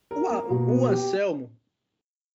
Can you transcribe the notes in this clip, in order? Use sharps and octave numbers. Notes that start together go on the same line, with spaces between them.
A#4
A#3
B2
B3
G4